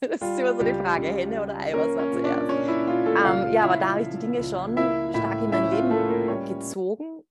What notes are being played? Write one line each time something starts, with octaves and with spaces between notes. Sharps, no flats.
G3 F4
C#2 G3 G4
C#3
G3
A#3 C#4 A#4
C#4 C#5
A#2
D4 D5
C#4 C#5
E4
A#2 F4
A3 A4
C#2 F4 F5
C#2 E4 E5
F3
C#2
A#3 E4 E5
A2 E4 E5
C#4 E4 E5
F4
A3 A#3 A4
A#3 A#4
G3 C#4 C#5